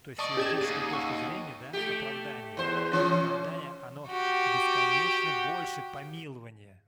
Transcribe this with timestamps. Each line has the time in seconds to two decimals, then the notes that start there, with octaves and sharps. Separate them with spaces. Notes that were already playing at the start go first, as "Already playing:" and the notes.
0.19 D5 D#5 A5 C#6
0.37 C#4 G4 G#4 G#6 E7
0.61 D#2 D#7
0.91 F#5 C#6 E6
1.73 A3 G4
2.57 E2 C5
2.93 E3 C#4
4.07 F#4 G4